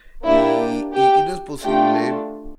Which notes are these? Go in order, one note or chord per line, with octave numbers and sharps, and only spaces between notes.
A#3 D4 E4 G4 E5
G4 G5
A3 D4 F4 G4 A4 G5